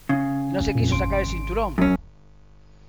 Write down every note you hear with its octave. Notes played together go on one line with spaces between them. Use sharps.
C#3
F2 A#2
G#1 C6 D7
F#2 C#4